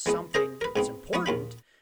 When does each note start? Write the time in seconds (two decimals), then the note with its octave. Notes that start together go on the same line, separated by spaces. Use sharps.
0.06 E3 G#3 B3
0.34 G#4 A#4 C5 D#5 A#5
0.61 A#4 B4
0.76 G#2 B3 C4
1.13 F3 B3 B4 A5 C#6 D#6
1.26 A#1 D#2 F4 B5